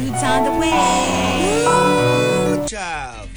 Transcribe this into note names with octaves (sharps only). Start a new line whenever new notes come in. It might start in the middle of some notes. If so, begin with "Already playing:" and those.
B2 F#5
A3 E5 A5
E4
A2
F#3 F#5 B5
D4
F#2
F#3
D4
D3
F#3 B5 E6
D4
B2
D3
F#3
D4